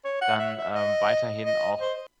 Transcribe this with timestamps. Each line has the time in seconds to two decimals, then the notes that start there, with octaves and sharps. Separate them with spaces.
0.04 C#5
0.21 F#5
0.39 E5
0.57 E5
0.75 D#5
1.45 D#5
1.81 C5